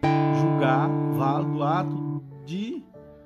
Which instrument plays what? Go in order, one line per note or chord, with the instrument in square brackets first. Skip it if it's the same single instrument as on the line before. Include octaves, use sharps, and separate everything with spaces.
[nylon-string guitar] D3 E4 D#5 G5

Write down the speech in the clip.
julgar válido ato de